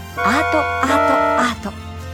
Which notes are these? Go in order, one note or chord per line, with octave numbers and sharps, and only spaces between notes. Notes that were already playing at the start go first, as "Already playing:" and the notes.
B4 F5 C#6
D4 A#4 D#5 E5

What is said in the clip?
アートアートアート。